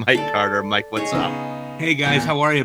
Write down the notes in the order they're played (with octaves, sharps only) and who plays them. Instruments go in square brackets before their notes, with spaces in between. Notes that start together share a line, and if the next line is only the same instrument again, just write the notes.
[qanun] A4 D5
G#4 C#5 D#5
[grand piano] C#3 B3 D#4
E2 A#2 G6